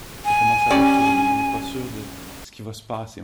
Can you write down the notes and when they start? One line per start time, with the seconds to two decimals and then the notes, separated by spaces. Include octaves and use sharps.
0.25 G#5
0.70 G3 C#4 D5